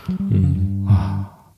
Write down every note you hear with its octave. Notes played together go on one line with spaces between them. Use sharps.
F#3
G3
D3
C#3
G2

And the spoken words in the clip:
음,